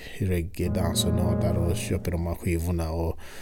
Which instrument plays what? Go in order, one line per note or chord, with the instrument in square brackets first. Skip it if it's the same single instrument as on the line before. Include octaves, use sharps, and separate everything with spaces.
[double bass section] A1 F2 A#2 F#3 G#3 A#3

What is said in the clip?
reggae dans och nördar och köper de här skivorna och,